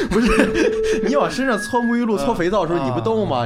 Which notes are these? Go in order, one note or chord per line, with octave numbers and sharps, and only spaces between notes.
A4
G#6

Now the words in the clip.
不是，你往身上搓沐浴露、搓肥皂的时候，嗯你不动吗？